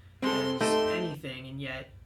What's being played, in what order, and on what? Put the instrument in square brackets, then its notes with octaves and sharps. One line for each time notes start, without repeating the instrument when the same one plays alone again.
[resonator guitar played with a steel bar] G3 G#3 [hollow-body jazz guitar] C4 A4 [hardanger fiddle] C6
[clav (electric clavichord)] A3 [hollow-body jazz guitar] D#4 [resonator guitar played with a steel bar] G4 A4 [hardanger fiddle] C6